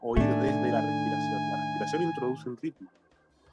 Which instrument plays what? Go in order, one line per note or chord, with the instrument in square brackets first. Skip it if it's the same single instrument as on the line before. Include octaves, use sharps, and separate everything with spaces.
[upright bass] A2 D#3 [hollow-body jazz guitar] A3 D4 [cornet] G#5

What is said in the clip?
Oír desde la respiración. La respiración introduce un ritmo,